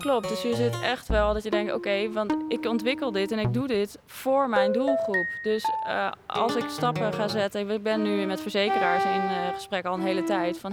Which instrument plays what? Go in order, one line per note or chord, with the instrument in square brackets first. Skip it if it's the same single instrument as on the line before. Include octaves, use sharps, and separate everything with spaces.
[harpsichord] D#6
F#3
A#2
F4
[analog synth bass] A#1
F4
D#4
B2
[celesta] C5
E5
A#6
A5
[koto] G#3
D4
D4
D#3
F#3
A#3
A#2
[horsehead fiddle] D#4
G4
E4